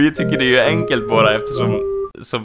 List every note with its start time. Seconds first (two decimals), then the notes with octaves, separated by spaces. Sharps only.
0.18 C3 F3 G#3 A#4
0.65 A#2 G#3 G#4
1.10 C3 D#3 G#3
1.55 A#2 F3 G#3 G4